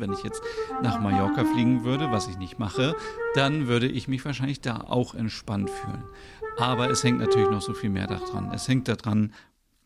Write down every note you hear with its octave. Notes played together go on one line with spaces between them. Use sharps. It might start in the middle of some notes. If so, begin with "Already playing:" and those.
G4
A4
A#4
A4
C4
C4
A#3
C4
D4
D#4
F#4
G4
A4
A4
A#4
G4
A4
A#4
A4
A4
A4
G4
F#4
F#4
A#3
A#3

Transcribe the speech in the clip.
Wenn ich jetzt nach Mallorca fliegen würde, was ich nicht mache, dann würde ich mich wahrscheinlich da auch entspannt fühlen. Aber es hängt natürlich noch so viel mehr daran. Es hängt daran,